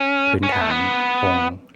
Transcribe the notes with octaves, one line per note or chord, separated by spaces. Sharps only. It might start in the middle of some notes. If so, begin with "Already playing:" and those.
Already playing: C#4
C#4
B3
A3
B3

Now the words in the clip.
พื้นฐานองค์